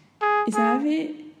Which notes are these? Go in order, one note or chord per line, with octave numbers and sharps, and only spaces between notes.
G#4
G#4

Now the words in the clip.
Et ça m'avait